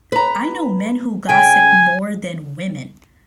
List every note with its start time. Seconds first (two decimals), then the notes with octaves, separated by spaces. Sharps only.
0.12 B4 A#5
1.29 C#3 G5 G#5